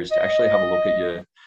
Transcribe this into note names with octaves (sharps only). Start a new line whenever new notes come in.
D#5